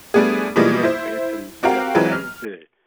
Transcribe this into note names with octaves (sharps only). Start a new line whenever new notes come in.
G3 A3 B3 D4 G#4
B2 E3 F3 G3 G#3 A#3
E4 C5
C4 F#4 G4 A#4 F5
E3 F#3 G#3 C4 B4
F6